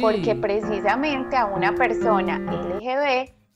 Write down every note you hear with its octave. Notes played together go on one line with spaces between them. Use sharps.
A#2
A#1
A#2
F3
G3
F2